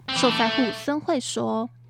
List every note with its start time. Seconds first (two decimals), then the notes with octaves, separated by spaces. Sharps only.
0.09 C4
0.16 E3
0.23 D4
0.30 A3